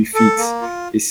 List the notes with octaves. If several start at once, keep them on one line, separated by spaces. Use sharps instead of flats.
A4
A#3
F4